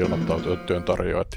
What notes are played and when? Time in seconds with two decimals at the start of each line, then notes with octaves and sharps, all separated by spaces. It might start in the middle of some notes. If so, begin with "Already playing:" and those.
0.04 A3
0.12 E3
0.21 A#3
0.29 F#3
0.38 F3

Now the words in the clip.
ilmoittautua työntarjoajat